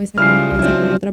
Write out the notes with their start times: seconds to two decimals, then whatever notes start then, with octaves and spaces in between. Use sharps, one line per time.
0.18 C#3 F3 G3 G#3 E4 F6 C7
0.59 C#3 F3 F#3 C4 D4 E4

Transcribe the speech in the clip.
esa confianza con otra